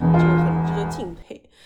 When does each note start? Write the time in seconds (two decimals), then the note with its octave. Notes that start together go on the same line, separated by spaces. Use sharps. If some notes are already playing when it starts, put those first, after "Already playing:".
Already playing: E1 E2 B2
0.14 F4